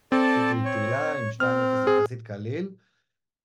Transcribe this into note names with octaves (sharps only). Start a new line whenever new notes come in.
C4 A4 D5 A5
C#5
C4 F6
G#4